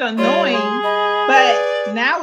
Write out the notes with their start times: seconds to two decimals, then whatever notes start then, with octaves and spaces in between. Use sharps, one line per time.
0.18 G3 F4 C#5 D5
0.52 G#4 C6
0.83 D#5 B5
1.33 B4 D5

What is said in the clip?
annoying, but now